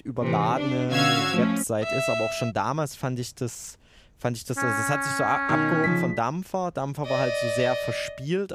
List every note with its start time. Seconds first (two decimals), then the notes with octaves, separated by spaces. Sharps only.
0.21 C3 E3
0.56 D4
0.89 D3 C#4 F#4 F5 E6 G#6
1.32 F3 A3 C#4
1.83 E5
4.57 C#4
5.49 B2 D#3
5.84 C#3 F3 D#4 B6
7.06 D5 D#5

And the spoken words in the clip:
überladene Website ist. Aber auch schon damals fand ich das fand ich das, also das hat sich so abgehoben von Dampfer. Dampfer war halt so sehr verspielt